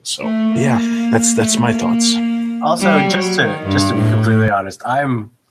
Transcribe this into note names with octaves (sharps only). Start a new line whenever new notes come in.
A3
A#3
A3
A#3
G3
F#3
D#3
G2
A2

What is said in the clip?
So yeah, that's that's my thoughts. Also, just to just to be completely honest, I'm